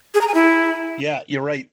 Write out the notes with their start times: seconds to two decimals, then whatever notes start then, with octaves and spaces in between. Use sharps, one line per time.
0.14 G#4
0.21 A#5
0.28 G#5
0.34 E4